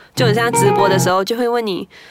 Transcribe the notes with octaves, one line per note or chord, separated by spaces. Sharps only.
C3 F3
C3 F3 A#4
G#4
A#4
C3 F3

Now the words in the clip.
就很像直播的时候，就会问你